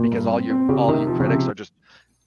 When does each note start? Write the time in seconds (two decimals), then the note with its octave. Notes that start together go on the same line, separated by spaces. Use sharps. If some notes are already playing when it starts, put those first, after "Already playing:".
Already playing: A#2
0.12 G2
0.30 C4
0.50 C4
0.69 C#3 G4
0.88 C3 D#3
1.07 F3
1.20 C#3
1.26 C3